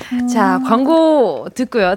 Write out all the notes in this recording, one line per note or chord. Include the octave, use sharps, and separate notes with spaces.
B3
C4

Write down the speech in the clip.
자, 광고 듣고요.